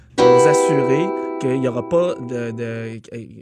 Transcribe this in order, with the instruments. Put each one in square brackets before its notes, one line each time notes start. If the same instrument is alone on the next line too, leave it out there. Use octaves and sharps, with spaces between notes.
[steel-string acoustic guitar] A#3 C4 E4 F#4 G4 B4